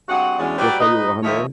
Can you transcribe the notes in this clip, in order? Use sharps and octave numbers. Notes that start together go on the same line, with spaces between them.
G2 C4 F#4 G#4 F#5
E2 D3 E3 F#3 G#3 C#4
F#3 G3 B4 C5 D5
D#4 B4 D#5
D#2 F3 C#5 D#5 E5